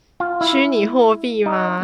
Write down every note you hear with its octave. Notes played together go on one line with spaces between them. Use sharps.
F4
E4
D#4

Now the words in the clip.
虚拟货币吗？